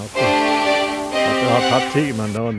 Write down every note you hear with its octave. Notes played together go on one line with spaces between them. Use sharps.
A3 D4 G4 C5
D5
C4 G4 D#5
F#5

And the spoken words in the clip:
at, de, at det har tatt tid. Men det,